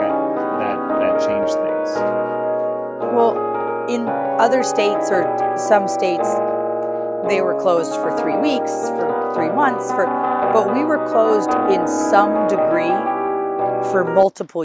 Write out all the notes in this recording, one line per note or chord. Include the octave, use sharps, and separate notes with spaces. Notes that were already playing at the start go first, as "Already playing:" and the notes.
Already playing: C#3 E3 G3 D#4
C#4
B3
B3
C#4
A#2 G#3 D#4
G#4
A#4
C#5
B4
B2 G#3 A#4
A#2 G#3
G#4
G#4
A#4
G#4
A#4
C#3 G3 B4
C#5
B4
G#4
D#4
E4
B2 G3 G#4
G4
E4
A#2 G#3
C#3 G#3
D#4
C#4
B3
A#3
A#2 G3
A#3
A#3
B3
B2 G3 A#3
B3
B3
C#4
B3
B2 G3 A#3
B3
D#4
D#4
B3 C#4
A#2 G#3 B3
C#4
D#4
E4
D#4
C#4
C#4
B2 G3 D#4
E4
G4
G4
B2 G3
A#4